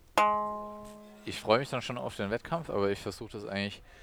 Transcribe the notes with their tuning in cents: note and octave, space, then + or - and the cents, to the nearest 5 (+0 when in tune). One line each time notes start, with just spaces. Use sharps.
G#3 +15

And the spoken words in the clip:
Ich freue mich dann schon auf den Wettkampf, aber ich versuche das eigentlich